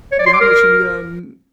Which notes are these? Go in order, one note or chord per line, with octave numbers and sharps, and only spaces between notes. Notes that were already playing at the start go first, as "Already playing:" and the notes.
C#5
D5
C6
D6
A#4